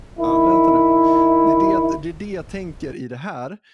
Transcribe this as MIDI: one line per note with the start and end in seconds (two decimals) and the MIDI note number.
0.18 1.91 51
0.18 1.91 64